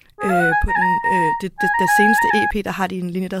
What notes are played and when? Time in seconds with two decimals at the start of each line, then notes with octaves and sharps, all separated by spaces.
0.20 G#4
0.30 F5
0.40 F#5
0.52 G#5
0.69 A#5
0.76 G#5
0.82 A#5
1.04 A#5
1.59 G#5
1.74 A#5
1.88 G#5
2.18 A#5
2.30 G#5